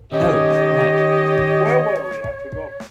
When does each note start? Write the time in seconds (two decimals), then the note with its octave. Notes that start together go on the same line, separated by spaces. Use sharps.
0.13 D#3 C#4 G4 C#5 D#5